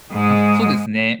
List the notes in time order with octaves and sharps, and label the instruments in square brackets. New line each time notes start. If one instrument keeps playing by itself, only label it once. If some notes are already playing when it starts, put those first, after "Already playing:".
[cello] G#2 G#3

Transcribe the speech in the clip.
あそうですね。